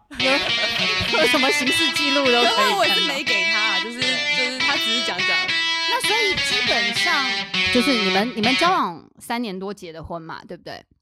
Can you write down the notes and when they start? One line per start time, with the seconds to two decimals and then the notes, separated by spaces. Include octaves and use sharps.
0.20 F#3
0.49 A#3
0.79 F#3
1.09 A#3
1.22 B3
1.37 D4
1.67 E4
1.96 E4
2.26 E4
2.85 E4
3.28 E4
4.02 D4
4.61 E4
4.68 F#4
4.76 E4
5.20 F#4
5.49 E4
6.04 E4
6.08 D4
6.37 C#4
6.52 B3
6.67 A#3
6.97 G3
7.55 F#3
8.44 F#3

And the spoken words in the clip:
有有什么刑事记录都可可以我也是没给他啊，就是就是他只是讲讲，那所以基本上就是你们你们交往三年多结的婚嘛，对不对？